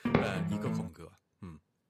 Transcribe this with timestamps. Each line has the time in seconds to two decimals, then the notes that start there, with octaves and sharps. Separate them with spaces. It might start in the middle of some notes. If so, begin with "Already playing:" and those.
0.05 D#1 A#3
0.18 B1 C#3
0.34 G2 E3 F#3
0.51 G#2
0.65 A2 E3